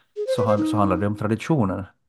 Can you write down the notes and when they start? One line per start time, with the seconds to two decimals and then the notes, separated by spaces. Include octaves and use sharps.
0.17 G#4
0.27 C5
0.37 B4
0.47 C5
0.57 D#4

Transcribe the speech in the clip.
så, han, så handlar det om traditioner.